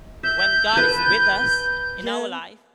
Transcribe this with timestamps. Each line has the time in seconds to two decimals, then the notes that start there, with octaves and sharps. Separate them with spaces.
0.23 E5 G6
0.73 B4 A5